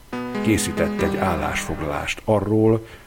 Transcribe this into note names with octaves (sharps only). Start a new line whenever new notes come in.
B2 B3
G#3
G#3
G#2 D#3 G3